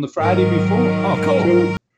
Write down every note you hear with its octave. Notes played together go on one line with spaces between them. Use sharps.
G#2 D#3 F#3 A#4